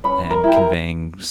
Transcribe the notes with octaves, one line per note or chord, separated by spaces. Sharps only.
C#4 B4 B5
A#4 A#5
E4 G4
A#4 A#5